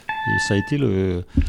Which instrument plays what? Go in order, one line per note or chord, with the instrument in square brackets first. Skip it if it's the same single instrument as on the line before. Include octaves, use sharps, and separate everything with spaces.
[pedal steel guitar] A5